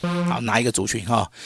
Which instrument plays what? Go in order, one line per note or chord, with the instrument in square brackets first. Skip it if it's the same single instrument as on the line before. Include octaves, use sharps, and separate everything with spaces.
[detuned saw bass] F3